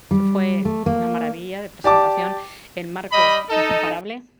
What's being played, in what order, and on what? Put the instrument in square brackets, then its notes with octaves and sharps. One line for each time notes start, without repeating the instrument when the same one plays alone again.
[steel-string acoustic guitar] G3
A3
A#3
[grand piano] G4 D5 A5 D6
[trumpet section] G3 D#5 B5
D#4 A4